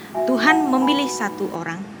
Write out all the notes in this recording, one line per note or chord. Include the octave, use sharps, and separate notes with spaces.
F#4 E5 G#5
D#4
F#5 A5
D#4
B4 G#5 B5
F#4
D#4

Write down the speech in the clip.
Tuhan memilih satu orang